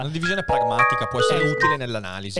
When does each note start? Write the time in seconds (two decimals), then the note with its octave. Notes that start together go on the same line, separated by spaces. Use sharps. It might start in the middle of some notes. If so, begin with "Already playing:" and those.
0.23 F6 G#6
0.49 B4 D5 D#5 G#5 A#5
0.79 C#6 D#6 G#6 A#6 D7
1.18 A4 B4 D#6 F#6 F#7
1.40 B6
1.60 A#5 C6 G6 A#6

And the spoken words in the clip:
Una divisione pragmatica può essere Es- utile nell'analisi.